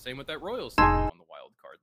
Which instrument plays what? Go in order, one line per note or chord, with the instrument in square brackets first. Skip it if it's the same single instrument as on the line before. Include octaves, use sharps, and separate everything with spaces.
[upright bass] F1 A2 [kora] D#4 G#4 [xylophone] A5 E6 G#6 [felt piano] C6